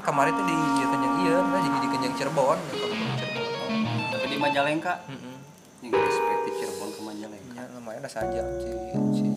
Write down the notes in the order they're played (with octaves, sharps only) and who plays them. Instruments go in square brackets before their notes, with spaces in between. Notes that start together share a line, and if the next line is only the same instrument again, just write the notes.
[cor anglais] A#3 [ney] C#4
[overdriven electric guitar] G#4
A2
C2
D#5
A#4
C#5
A3
A#2
A5
C5
A3
A5
[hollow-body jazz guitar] G4 G#4 A#4 B4
[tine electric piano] B1 F4 C#5 F#5
C#3 G#3 A#3 B3 D4